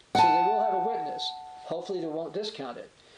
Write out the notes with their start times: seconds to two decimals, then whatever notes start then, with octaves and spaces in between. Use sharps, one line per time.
0.15 F#5 A5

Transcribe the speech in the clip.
So they will have a witness. Hopefully, they won't discount it.